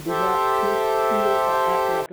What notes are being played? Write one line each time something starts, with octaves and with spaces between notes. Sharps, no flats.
G4 A4 C5 E5